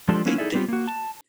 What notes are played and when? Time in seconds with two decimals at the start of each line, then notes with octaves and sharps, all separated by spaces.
0.08 F3 G#3 D4 F4 G4 A4
0.25 F#3 A#3 B3 C#4 E4 F4
0.38 D#4 E4 G#4 A4 D5 E5
0.54 G3 B3 C4 F4 G4
0.68 A#3 F#4
0.87 A5